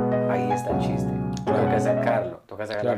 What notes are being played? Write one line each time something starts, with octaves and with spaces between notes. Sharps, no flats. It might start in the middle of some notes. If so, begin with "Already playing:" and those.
Already playing: B2 G#3 B3
D#5
F#5
G#5
C#2 B2 F#3
B2 G#3 C#4 G#5
F#5
D#5
E5
D#5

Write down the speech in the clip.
ahí está el chiste. Claro. Toca sacarlo, toca sacar Claro.